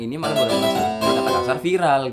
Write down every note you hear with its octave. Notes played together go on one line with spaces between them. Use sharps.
A2 D5
E5
G3 C4 E4 D5
E5
A2 F#5
G3 C4 E4 C5
B2 C5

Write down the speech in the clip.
ini malah berkata kasar, berkata kasar viral